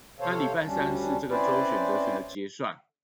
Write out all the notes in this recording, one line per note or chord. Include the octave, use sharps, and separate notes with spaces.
C3 A4 C5 C#5 F5
D2 G3 C#4 D4
C4 C#4 E4 B4 C5 D5